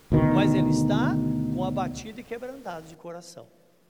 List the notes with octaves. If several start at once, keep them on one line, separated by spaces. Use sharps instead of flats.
D2 B2 D#3